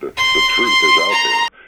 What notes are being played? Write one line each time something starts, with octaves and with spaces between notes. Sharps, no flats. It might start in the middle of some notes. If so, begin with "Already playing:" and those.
C6
C6
A#5